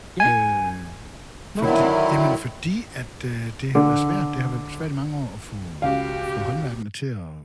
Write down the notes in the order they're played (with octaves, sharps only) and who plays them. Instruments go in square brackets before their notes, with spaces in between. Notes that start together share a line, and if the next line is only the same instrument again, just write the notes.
[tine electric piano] G#5
[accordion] D3 D#3 F#3 E4
[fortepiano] D3
[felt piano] C#2 F5 [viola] F#4 G4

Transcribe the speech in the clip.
Ja. Øh, Hvorfor fordi, det? Jamen fordi, at øh, det har været svært, det har været svært i mange år at få, øh, få håndværkene til at,